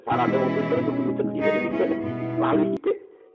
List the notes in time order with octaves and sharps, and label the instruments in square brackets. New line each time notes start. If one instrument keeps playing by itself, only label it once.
[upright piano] B2 [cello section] E3 E4
[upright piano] G#3
C#4
C#4
B2
C#4
G#3
G#3
[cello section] D#3 D#4 [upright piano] G3
[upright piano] B3
[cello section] C#3 C#4 [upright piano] E4
[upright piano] E4
[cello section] B2 B3 [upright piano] E4
[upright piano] E4
E4
G3